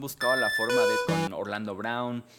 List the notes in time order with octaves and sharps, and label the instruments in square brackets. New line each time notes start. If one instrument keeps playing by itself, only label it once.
[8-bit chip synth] A6
B4
E3